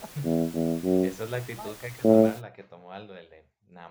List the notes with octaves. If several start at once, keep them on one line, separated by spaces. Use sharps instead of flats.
E2
E2
F#2
A2